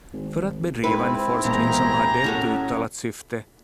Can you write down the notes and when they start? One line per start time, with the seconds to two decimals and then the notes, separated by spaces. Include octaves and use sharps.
0.13 G#1
0.83 G#2 C4 E4 B4
1.44 E1 A#2 G4 G#4 A#5
2.24 A2 F#3 C#4 F#4 A4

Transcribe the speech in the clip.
för att bedriva en forskning som hade ett uttalat syfte